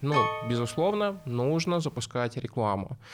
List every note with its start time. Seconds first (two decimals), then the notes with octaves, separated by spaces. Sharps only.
0.12 A4 D#5 C#6